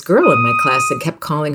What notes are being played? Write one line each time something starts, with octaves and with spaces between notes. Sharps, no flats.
D#6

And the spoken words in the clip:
girl in my class and kept calling